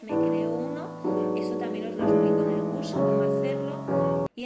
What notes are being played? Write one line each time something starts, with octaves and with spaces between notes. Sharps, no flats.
A2 E3 B3 D4
G#2 F#3 B3 D4
A1 G#2 E3 G#3 D4
F#2 C#3 G#3 C#4
E2 B2 F#3 C#4